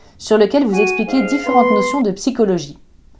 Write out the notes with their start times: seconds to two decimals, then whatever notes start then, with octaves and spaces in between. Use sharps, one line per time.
0.72 F#4 G#5
1.07 G#2 F5
1.46 B3 C6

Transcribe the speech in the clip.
sur lequel vous expliquez différentes notions de psychologie.